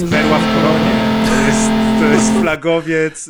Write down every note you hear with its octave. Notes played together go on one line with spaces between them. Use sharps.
A3 C4